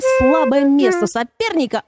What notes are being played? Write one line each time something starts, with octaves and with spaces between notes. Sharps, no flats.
C5
C#5
F#4
F4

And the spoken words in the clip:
слабое место соперника